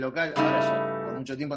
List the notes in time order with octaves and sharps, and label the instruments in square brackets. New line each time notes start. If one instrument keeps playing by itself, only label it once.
[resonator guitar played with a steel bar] G2 C#3 G3 A3 D#4 E4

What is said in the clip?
local. Ahora ya por mucho tiempo